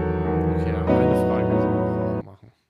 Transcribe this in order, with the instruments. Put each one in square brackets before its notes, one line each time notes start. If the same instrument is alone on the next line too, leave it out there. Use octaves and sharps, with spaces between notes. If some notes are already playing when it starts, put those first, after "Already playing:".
Already playing: [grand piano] E2 D#3 F#3 A4 C#5
E2 D#3 F#3
A2 F#3 B3 D#4 B4 D#5
A2 F#3 B3 D#4